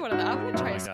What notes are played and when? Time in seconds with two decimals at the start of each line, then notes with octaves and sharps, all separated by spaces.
0.11 G#2 F#4
0.33 G#2
0.54 F#2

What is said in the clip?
one of them. I want to Oh try my a gosh.